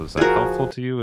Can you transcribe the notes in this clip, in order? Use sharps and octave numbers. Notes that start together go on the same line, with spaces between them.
F3 F#4 G#4 A#4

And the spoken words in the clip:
Is that helpful to you?